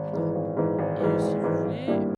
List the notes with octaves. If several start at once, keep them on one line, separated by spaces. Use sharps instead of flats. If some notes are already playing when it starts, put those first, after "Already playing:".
Already playing: G#1
G#2 E3
G#1
G#2 E3
G#1
G#2 E3
G#1
G#2 E3
G#1
G2 G3 A#3 E4